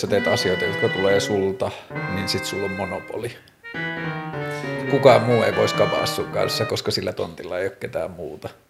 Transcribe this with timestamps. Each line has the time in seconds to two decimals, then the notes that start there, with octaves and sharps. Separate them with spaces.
0.07 A#3
0.18 B3 B4
0.40 F3
0.62 E3
0.84 D#3
1.07 C#3
1.90 D3
1.95 D#3 C5
3.64 A#4
3.74 E3 B4
3.96 E3 A#4
4.04 D#3
4.33 D3
4.40 A4
4.62 C#3 A#4
4.76 C3
4.85 C#3 A#4
5.07 D#3 C5
5.30 C#5
5.52 E3 D5
5.74 D#3
5.97 D#3
6.19 D#3
6.32 D#3
6.41 D3 D#5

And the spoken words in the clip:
sä teet asioita, jotka tulee sulta, niin sit sulla on monopoli. Kukaan muu ei voisi kavaa sun kanssa, koska sillä tontilla ei ole ketään muuta.